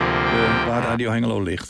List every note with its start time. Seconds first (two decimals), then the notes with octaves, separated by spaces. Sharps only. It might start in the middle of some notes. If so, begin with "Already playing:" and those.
Already playing: D2 C3 F3 A#3
0.25 G5
0.67 E2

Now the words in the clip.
eh, waar Ja. Radio Hengelo ligt.